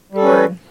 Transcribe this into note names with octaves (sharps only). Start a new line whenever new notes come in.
G3 C#4 A4 B4